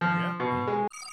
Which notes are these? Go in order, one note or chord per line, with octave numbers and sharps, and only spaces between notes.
F3
B2
G#3